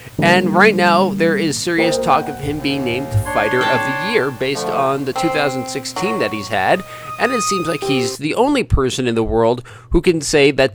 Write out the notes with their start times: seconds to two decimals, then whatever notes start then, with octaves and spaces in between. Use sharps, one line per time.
0.18 D3 G3 A#3
1.77 A#3 A#4 C5 D#5 G5
2.10 F#5 G5 F#6
2.56 D#2
3.25 D4 C#5 C6
3.61 G5 A5
4.54 D3 F3 A3
5.16 C4
5.96 F#3
6.72 D#5
7.04 D#6
7.82 C4 G4